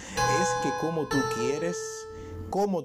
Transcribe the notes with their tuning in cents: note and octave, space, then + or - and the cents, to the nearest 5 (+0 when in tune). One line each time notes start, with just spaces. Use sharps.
B4 +20 G#5 +0 C6 +0
A4 +0 A5 +0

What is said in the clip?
Es que como tú quieres cómo